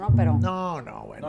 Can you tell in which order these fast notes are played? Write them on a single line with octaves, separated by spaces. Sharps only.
B2 G2 A#3